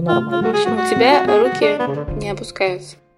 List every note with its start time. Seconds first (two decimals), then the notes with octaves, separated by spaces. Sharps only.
0.08 F4
0.31 F4
0.42 F#4
0.54 G#4
0.65 F#4
0.77 F#4
1.11 F#4
1.28 G#4
1.44 F#4
1.62 D4
1.79 B3
1.87 C#3
1.95 D3